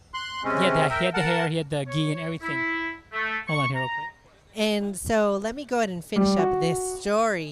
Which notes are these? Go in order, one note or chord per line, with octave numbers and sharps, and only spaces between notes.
C6 F#6
C3 G#3 C4 C#4
A#4 E5 G5
A#4 F#5 A5
C#5
E4
A3
C#6
A#5
G3
F#4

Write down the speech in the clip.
he he had the hair, he had the gi and everything. Hold on here, real quick. And so let me go ahead and finish up this story